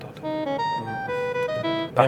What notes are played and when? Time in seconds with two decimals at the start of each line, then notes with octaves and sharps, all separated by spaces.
0.23 D#4
0.46 C#4
0.58 A#5
0.87 G5
1.08 B4
1.34 B4
1.48 D#5
1.64 E4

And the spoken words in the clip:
tohoto. Mm. Tak.